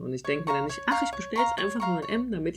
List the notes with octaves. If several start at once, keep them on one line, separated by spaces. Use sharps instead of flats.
C#5
F5 A#5 C#6
C#5
F5 A#5 C#6
C#5
F5 A#5 C#6
C#5
F5 A#5 C#6
C#5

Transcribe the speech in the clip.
Und ich denke mir dann nicht, ach, ich bestelle es einfach nur in M, damit